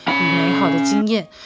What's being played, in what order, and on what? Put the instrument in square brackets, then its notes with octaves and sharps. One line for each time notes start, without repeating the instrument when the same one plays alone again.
[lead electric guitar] C#4 B5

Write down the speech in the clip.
与美好的经验；